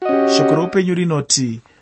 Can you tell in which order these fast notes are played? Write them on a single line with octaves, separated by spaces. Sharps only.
F#4 D#5 C#4 G4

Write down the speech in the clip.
shoko roupenyu rinoti